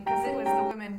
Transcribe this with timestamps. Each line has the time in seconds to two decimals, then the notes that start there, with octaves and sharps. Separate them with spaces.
0.06 G3 G5 A#5
0.26 C#4
0.45 G3 G5 A#5